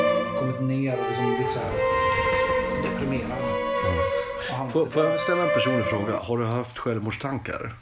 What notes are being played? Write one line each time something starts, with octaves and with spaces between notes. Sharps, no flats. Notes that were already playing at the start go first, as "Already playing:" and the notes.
Already playing: A2 F3 A#3 D#4 C5 D5
G4 A4
A#4 C5
F#3 A#3 D#4
B4 C#5
C5 D5
F3 G#3 C#4 E4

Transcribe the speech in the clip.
Kommit ner och liksom blivit så här deprimerad. Hamnat Får, får jag ställa en personlig fråga? Har du haft självmordstankar?